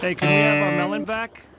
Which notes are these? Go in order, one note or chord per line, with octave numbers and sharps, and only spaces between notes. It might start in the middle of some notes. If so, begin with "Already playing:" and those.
D3